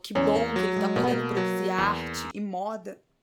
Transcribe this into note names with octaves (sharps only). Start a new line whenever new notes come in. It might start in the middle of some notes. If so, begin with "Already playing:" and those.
E2 C#4
A#3
F#3
G#3
B2 A#3
B3
A#3
F#3
E2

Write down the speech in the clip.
Que bom que ele está podendo produzir arte e moda